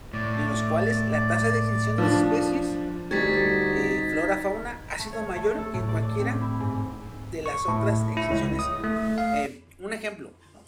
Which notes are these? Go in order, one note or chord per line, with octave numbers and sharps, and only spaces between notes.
A2 D5
F3 D4
D2 G3 D#4 F#4 G#6 A6 B6
A3
C#5
A3
A4
A2
D5
D6
C4
E4
G#2
C#6
A2
E4
C#2
D#6
A3
F5